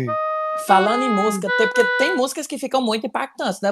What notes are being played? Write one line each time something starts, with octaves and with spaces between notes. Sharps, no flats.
D#5
F#4
G#4
B4
B4